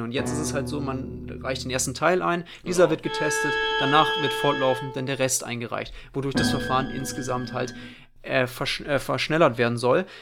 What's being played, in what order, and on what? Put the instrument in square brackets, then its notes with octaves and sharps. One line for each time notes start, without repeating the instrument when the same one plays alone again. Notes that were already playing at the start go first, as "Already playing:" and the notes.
[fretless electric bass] D#1 B2
[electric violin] A4 G#6
[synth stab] A#1 D#2 A2 B3 G6 G#6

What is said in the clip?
Und jetzt ist es halt so, man reicht den ersten Teil ein, dieser Ja. wird getestet, danach wird fortlaufend dann der Rest eingereicht, wodurch das Verfahren insgesamt halt äh, versch äh, verschnellert werden soll.